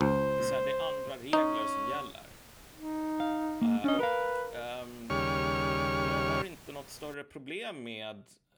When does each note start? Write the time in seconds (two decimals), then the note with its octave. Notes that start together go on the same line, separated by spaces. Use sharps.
0.01 C#2 C5
1.33 C#4 D#4
2.75 D#4
3.20 F5
3.62 A#3
3.84 C#4 D4 D#5
3.99 A#4 B4 F5
5.10 D#2 C#3 G3 C#5 C#6 F6